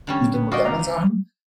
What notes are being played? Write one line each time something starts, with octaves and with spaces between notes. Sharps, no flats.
D3 G3 C#4
B3
F4 F#4 D5 D#5 G5
C#2 A#5 D6